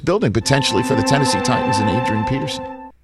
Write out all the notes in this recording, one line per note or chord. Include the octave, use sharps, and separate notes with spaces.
B3 C4 A5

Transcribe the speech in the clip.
building potentially for the Tennessee Titans and Adrian Peterson.